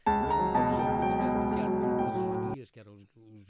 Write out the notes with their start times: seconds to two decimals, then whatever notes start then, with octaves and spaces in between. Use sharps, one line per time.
0.06 C#2 A5
0.23 C#2
0.30 A#5
0.39 F#3
0.54 B2 A5
0.71 C#2
0.79 G5
0.87 C#2
1.02 F#3 G5
1.19 B2
1.34 C#2
1.51 C#2
1.67 F#3
1.83 B2
1.99 A2 G5
2.14 F#3
2.31 A2